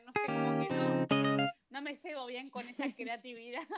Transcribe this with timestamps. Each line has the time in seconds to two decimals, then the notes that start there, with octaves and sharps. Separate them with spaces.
0.16 G#4
0.28 D#3 A#3 C#4 G4
0.70 C#3 F3 C4 D#4
1.11 C#3 G#3 C#4 D#5
1.24 D#5
1.39 F5